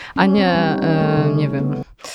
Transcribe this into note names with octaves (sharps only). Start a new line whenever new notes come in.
C#4
C4
G3
D#4
C#4
A3
C#3
B3